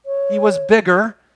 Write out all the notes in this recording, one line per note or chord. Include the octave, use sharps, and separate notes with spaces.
C#5